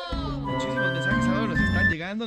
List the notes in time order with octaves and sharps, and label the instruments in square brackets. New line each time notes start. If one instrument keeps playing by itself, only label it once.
[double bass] C#2 [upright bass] C#4
[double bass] C3 [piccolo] B5
[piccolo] G6
[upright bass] A#3 D4 [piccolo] C6
[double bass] F#2 [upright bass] G#3 C4 [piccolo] A6